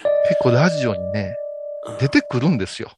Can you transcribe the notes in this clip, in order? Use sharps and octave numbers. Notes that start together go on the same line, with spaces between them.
D5 D#5